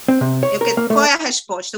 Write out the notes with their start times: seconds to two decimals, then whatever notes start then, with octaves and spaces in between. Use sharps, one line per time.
0.08 C4
0.21 C3
0.43 C#5
0.61 A#4
0.77 A#3
0.90 A3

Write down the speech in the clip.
Eu que, qual é a resposta?